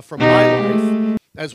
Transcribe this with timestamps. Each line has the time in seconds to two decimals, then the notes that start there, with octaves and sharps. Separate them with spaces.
0.18 B2 D#4 G4
0.62 G#3 A3